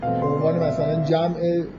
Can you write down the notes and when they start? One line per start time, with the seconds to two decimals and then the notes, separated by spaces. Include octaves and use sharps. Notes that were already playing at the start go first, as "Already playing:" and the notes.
0.02 B2 A3 C4 F5
0.22 C6
0.41 D5
0.61 E5
0.80 E5